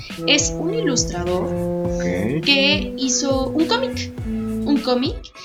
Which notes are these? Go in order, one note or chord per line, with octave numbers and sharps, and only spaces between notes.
E3
F3
G3
B3
B3
A3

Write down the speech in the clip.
Es un ilustrador que hizo un cómic. Un cómic